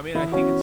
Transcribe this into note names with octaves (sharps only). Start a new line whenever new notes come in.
E3 E4
C#4 F#4